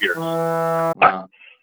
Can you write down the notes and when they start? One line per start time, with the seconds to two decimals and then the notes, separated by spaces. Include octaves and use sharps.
0.16 E3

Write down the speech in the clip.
years. Wow.